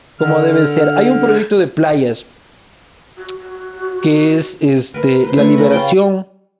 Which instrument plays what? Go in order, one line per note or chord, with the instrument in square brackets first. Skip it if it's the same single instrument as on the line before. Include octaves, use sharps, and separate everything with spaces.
[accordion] D3 F6
[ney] F#4
[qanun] A#4 B4
B4 C5
A3 B4 C#6
C#3 C#4 A#5 B5
F4 G5 B5